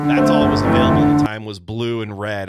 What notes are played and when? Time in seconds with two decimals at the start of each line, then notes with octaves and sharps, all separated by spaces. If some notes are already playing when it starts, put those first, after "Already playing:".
Already playing: D3
0.17 A3 C4
0.41 G1
0.65 F2 E3 A3
0.90 D3